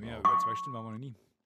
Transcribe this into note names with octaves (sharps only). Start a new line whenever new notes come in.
C#6